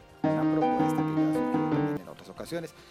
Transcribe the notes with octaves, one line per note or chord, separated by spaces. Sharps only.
D#3 D#5
D#4
B3 G5
D#3
D#3
D#4
B3
D#3
D3